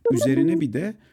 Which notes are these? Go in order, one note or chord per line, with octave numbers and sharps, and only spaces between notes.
A#4
F4
D5
C#4
E4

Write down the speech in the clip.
Üzerine bir de